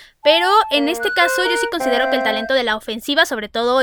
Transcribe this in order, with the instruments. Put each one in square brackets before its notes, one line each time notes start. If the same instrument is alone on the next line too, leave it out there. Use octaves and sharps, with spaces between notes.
[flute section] A5
[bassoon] A#3
[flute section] F#6
[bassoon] C5
A#4
[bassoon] C4 [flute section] E5 F5 G6